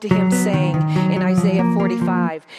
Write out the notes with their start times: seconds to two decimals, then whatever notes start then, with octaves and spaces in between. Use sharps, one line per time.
0.11 F#3
0.32 B3
0.54 D#3
0.74 D#3
0.96 F#3
1.16 F#3
1.38 F3
1.59 A#3
1.80 A#3
2.01 F3